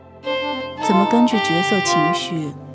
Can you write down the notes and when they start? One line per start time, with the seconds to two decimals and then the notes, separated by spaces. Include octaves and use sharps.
0.25 D4 C5
0.40 D4
0.52 C4
0.78 D#4 A4
0.90 F4
1.02 D#4
1.31 G4
1.85 F4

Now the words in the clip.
怎么根据角色情绪